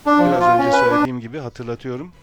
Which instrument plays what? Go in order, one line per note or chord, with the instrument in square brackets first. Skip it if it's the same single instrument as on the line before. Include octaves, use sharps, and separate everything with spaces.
[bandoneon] D4
F3
F4
C#4
B4
D4